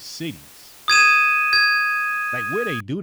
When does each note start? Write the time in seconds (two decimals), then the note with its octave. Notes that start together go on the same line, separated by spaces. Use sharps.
0.88 D#6 G#6 D#7 E7
1.53 G#6